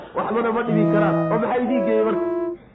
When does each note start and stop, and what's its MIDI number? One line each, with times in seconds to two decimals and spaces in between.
0.20 0.61 55
0.67 1.36 52
0.67 1.50 75
1.68 2.51 64
1.68 2.05 73
2.06 2.52 65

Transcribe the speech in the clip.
waxbana ma dhibi karaan oo maxaa idiin geeyey marka?